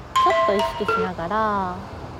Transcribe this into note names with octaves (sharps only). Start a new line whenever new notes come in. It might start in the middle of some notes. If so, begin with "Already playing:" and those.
C6
E5
A#5
A4